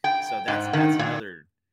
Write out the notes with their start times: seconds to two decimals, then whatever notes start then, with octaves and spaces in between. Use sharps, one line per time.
0.04 G5
0.48 G#2
0.73 D#3
0.99 A#2